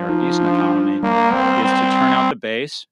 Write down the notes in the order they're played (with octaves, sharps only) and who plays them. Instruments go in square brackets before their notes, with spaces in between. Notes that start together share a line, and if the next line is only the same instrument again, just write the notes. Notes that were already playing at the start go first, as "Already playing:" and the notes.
Already playing: [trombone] F3
[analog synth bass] D#4
D4
[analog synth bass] G3 [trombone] A#3
[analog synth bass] G3 [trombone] C4
[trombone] C4